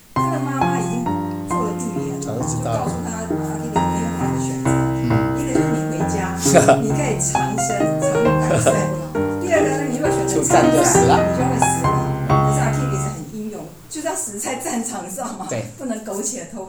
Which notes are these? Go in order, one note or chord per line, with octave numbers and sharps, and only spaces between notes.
C3 C6
F3 G#5
G2 A#5
F3 C6
C#3
D#2
F2
D#3
F2 A#5
C3
C2
C2
D#3
F2
C#3
C#2
C3 G#5
F5
F5
D#3 D#5
C#5
A#4
D#2 C5
D#2 C5
G2 A#4
G4
D#3 G#4
C2 G4
C2 F4
D#4
F4
F2 G4
D#5
C3
G#5
C#2 C6
C#2 C#6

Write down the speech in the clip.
他的妈妈已经做了预言了，就告诉他阿基里斯，你有两个选择，嗯，一个就是你回家，你可以长生 长命百岁；第二个呢，你如果选择参战，你就会死了。嗯。可是阿基里斯很英勇，就是要死在战场上嘛，对，不能苟且偷生。